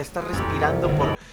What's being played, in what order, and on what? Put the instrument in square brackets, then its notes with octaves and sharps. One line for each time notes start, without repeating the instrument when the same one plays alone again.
[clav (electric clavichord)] G#3
[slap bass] F2 [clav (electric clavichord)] A#2 E3 G4
[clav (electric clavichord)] C2
[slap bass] G1 F#2
[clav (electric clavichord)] C#2 B2 E3 [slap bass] G2 D#3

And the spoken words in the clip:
estar respirando, por,